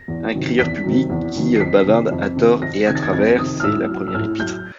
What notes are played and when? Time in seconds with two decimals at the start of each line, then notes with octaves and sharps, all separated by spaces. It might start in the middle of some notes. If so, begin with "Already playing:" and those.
Already playing: A#6
0.08 E2
0.33 C3 D#3 F#3
0.59 E2 B6
0.84 C3 D#3 F#3
1.10 E2
1.35 C3 D#3 F#3
1.56 C7
1.60 F2 B6
1.86 C3 D#3
2.11 F2
2.37 C3 D#3
2.62 F2 A#6
2.87 C3 D#3 G#6
2.95 A6
3.03 G#6
3.13 F2 G#6
3.38 C3 D#3 D#6
3.60 F6
3.64 A2 E6
3.89 F#3
4.08 E6
4.14 A2 F6
4.40 F#3 G6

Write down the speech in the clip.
un crieur public qui euh, bavarde à tort et à travers. C'est la première épître